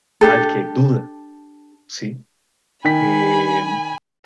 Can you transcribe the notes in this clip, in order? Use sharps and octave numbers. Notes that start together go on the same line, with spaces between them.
D4 G4 A4
D#3 G5 G#5 B5 B6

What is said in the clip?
al que duda, ¿sí? Eh,